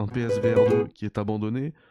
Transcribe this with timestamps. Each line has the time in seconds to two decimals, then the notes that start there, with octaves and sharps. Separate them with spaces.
0.11 B2
0.29 B2 B4
0.43 B4
0.48 B2
0.56 B4
0.66 B2 G#4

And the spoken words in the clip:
Un PSVR 2 qui est abandonné,